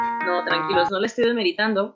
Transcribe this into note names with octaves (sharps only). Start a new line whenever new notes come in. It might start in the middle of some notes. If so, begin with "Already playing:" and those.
Already playing: A#3 A#5
D#4
D#3
G#5